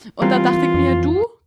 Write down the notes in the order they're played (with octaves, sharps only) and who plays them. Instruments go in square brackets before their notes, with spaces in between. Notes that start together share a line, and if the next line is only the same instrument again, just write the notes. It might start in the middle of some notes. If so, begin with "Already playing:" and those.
[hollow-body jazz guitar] E3 C4 A#4 [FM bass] G3 [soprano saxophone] F4
[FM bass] F2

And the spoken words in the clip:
Und da dachte ich mir, du